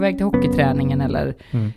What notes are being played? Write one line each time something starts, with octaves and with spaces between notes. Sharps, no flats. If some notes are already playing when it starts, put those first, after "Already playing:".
Already playing: C#4
F#1 F#2 C#3 B3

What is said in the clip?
väg till hockeyträningen eller Mm.